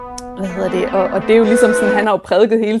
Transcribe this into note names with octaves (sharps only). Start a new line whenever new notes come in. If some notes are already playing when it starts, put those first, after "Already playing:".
Already playing: B3
B3
A3
C4
B3
A3
B3
A3 C4
A3 C4 B4
D#4
E4
B3 D#4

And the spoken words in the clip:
hvad hedder det, og, og det er jo ligesom sådan, han har jo prædiket hele